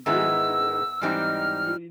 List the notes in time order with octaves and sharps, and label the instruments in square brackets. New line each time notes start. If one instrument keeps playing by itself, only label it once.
[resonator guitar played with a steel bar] G#2 D#3 G#3 B3 E4 [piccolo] E6
[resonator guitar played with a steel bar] G#2 E3 G3 C4 D#4 [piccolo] F6